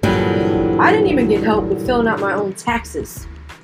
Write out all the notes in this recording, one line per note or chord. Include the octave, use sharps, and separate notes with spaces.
G2 A#2 D3 E3 F#3 G3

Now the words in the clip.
I didn't even get help with filling out my own taxes.